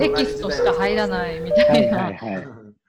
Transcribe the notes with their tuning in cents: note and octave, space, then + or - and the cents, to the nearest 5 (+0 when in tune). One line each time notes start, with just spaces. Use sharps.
G#4 +30
B4 -40
D5 +25